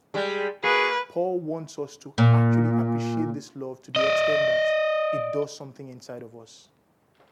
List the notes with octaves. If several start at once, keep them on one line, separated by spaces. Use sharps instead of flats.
G3 G#3
A#3 F#4 G#4 B4
A#2
D5 D#5